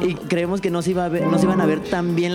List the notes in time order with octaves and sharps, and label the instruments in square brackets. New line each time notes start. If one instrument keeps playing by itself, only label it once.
[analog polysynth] D#3 G3 C4 D#4 C5 C#5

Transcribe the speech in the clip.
no. Y creemos que no se, iba a ver- no se iban a ver tan bien